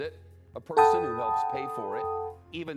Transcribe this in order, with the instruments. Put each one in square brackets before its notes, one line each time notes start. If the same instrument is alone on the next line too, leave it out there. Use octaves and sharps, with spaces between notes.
[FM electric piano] A4 F#5 G5 A5 B5 D#6